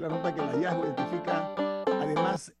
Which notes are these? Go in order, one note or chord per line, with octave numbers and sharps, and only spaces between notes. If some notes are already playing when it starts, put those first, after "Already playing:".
F3 A3 C4 E4
G4
F3 A3 D4 G4
A#4
E3 A3 C4
A4
F3 A3 D4 G4
F4
G3 D4 G4
G3 D4
G3 C4 A4
E3 A3 C4